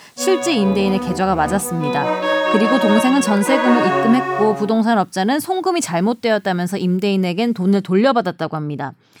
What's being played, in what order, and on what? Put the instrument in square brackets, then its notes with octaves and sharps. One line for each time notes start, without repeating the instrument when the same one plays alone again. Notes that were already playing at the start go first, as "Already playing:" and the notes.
[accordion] B3 [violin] C#5
[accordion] C#3
[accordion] D#2 [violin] B4
[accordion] B3
D#2
D#2
B3
B3
[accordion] F#3 [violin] B4
[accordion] D#4
[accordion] D#4 [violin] C#5
[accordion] F#3
[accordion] D#4 [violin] C#5
[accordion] F#3
F#3
B4
[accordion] D#4 [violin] C#5
[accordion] F#4
C#3
F#4
C#3